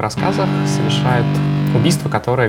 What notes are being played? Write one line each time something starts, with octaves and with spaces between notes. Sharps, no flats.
D3 G3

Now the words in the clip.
рассказах, совершает убийство, которое